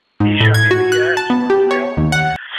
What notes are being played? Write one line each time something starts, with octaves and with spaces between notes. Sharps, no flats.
G#2
A2
G#6
F#4
F#6
A5
B3
G4
C#5
D#2
F#5